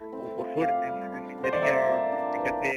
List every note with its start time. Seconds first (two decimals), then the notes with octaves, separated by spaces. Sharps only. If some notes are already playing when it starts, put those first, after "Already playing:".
Already playing: A3 E4 A4
0.12 C4
0.38 F4
0.62 G4 F5
0.87 G3
1.13 D4
1.38 D3
1.44 C5
1.53 D5
1.62 A#3 E5
1.87 F4
2.12 D4
2.36 E3